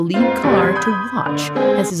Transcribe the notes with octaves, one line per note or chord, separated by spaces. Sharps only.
G#2 C4 F4
A1 E2 C3 G3
C6 G#6
B5 D#6 G6
D3
G#3 C4 G#4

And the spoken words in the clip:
lead car to watch as his